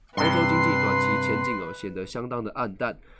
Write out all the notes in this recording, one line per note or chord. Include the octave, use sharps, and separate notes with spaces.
G2 C3 B4 C6